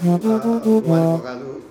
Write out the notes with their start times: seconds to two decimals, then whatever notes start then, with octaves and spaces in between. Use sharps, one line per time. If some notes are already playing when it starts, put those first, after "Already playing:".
0.01 F3
0.22 A3
0.43 A#3
0.64 A3
0.85 E3